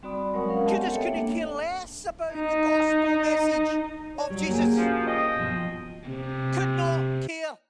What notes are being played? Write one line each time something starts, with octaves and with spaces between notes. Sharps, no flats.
G3 C4 F#4 D5 B5 D#6
F#3 G#3 A#4 C#5 F#5 C#6
G#3 C#4 A#4 F5 F#5
G#3 B3 C4 G4 D#5 A5
A4 C#5 E5 G5
A#3 D4
D#4
C#5
F#3 G3
A#3 G4 G#4
F3 C#4
D#5 G5
B2 F3
C3